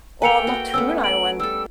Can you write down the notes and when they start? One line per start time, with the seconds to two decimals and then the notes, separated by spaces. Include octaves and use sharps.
0.22 A#3 A4 B4 G5 G#5 C#7 F7
0.47 F#4
0.74 A3 B3 C#4 E6
1.04 D7 F#7
1.40 G3 A4 E6